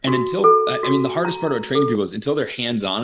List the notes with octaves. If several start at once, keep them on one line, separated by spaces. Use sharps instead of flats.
F#4
A4
F#4
A#5
A4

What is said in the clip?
And until, I mean, the hardest part about training people is until they're hands on